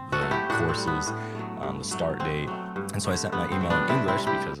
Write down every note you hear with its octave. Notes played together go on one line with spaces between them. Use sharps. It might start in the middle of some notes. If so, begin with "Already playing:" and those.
Already playing: C4
F#4 A4
F#3 A3
E4 G4
A2 D4 F#4
C4
G3
B3
A2
F#3 A3
G2
F#3 A3
B2 C4
F#3 A3
G2
D3 A3
G2 B3
C4
F#3 A3
B3 D4
C3 C4 E4
C4 E4
G3
E4 G4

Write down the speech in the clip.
the courses, um, the start date. And so I sent my email in English because